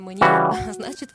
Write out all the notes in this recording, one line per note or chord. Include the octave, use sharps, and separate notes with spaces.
C#3 E3 G3 F#4